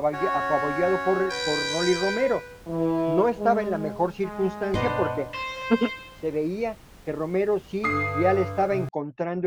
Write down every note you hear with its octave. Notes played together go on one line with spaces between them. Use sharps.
C#4 F#4 C#5
B4 G5
E3
G#3
G#3
G2 B2 B3 D4 C5 D#5
C5
G2 D3 D#6 C7
C3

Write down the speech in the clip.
apabullado por, por Rolly Romero. No estaba en la mejor circunstancia porque se veía que Romero sí ya le estaba encontrando